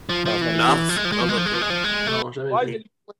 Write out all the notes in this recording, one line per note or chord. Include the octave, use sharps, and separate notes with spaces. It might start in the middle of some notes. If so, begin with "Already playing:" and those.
F3
F3
E3
F3
G#3
F3
G#3
F3
G#3
F3
G#3
F3
G#3
F3
G#3
A3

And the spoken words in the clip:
Lars von Trier. Lars, Lars von Trier. Non, jamais Ouais, vu.